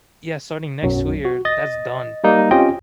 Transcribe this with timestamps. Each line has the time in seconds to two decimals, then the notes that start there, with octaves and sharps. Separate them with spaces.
0.83 B1 F#2 F#3
1.25 F#4
1.45 D#5 A6
2.24 G3 A#3 D#4
2.51 C4 C#4 F4 G4 D#5 G5